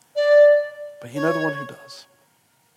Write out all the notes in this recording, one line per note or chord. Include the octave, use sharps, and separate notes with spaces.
D5
C#5